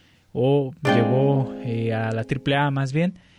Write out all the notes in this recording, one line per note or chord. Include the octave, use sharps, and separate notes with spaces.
G#3 C4 D4 F4 G#4 G5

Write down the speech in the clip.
o llegó eh, a la AAA más bien,